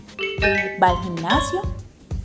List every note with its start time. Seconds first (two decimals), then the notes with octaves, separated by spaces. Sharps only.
0.19 G4 A4 C#7
0.42 G4 D#5 G#5 G6 A6 D#7
0.55 B6 C#7
0.89 C6
1.30 C#5 D5 C6 C#6 G#6 A6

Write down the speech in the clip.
eh, va al gimnasio.